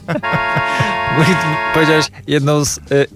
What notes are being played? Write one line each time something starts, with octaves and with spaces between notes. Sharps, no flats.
A3 F4 C#5 F5 G#5 A#5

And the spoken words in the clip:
bo powiedziałeś jedną z...